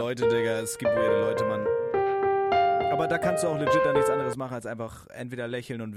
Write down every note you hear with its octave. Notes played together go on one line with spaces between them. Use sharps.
A#4
D5
C5
A#4
C5
A#4
G4
G4
F5
F5
D#5
C5
A4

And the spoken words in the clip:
Leute, Digga. Es gibt weirde Leute, Mann. Aber da kannst du auch legit da nichts anderes machen, als einfach entweder lächeln und